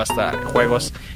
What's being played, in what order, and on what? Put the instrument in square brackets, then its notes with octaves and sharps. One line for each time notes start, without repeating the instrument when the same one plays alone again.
[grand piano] B2 [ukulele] A#5
[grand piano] B2
[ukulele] B4
[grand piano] C#3
[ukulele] B4
[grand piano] D#3